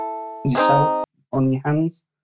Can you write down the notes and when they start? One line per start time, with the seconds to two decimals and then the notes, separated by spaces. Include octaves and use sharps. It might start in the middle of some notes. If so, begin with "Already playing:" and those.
Already playing: E4 A4
0.55 G#3 C4 D#4